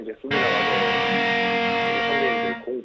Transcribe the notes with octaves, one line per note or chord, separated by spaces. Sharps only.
A#3 F#4